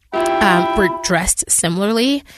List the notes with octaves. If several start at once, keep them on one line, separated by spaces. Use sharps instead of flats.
E4 F4 G4 E5 G5 B5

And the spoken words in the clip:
um, we're dressed similarly.